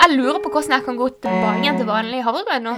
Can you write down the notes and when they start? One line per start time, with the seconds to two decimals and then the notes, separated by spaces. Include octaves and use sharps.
0.23 G#4
1.26 F#3 A3 C#5 F#5 A#5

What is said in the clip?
Jeg lurer på hvordan jeg kan gå tilbake igjen til vanlig havregryn nå.